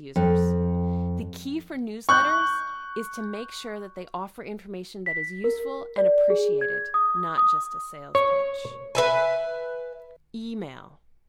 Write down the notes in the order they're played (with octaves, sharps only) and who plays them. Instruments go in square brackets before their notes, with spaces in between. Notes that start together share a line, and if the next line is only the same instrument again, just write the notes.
[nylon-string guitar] F2
[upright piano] C#6 F#6 G6
[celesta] B6
A#4
D5
G#4
G#6
D#6
D#6
[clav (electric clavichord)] C#5
[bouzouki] B4 E5 G#5